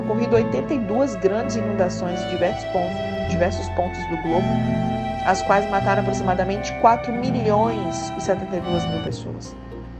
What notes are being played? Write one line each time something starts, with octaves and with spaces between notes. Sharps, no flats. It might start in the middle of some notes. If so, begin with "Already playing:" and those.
Already playing: B2 F#3 A3 A4 C#5
C#5 E5
A2 G3
D5 F#5
E5 G5
F#2 C#3 G3
F#5 A5
E2 B2 A3 E5 G5
E5 G5
B2 G3
D5 F#5
E2 B2 A3 E5 G5
A2 E3 A3 D5 F#5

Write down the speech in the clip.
ocorrido 82 grandes inundações em diversos pontos, diversos pontos do globo, as quais mataram aproximadamente 4 milhões e 72 mil pessoas.